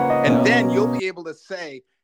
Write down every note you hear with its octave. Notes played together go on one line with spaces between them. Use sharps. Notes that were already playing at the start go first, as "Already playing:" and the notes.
Already playing: C#3 F3 A#3 B4 C#5 F#5
D#5
B2 A#3 C#4